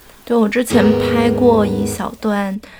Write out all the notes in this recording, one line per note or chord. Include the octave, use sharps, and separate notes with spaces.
D#2 G#2 A#3 B3 A#4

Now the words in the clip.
对我之前拍过一小段，